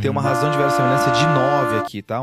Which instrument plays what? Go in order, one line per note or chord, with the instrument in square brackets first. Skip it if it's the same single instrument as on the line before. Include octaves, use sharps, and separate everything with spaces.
[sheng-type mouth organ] D4 F4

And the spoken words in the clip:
Tem uma razão de verossimilhança de 9 aqui, tá?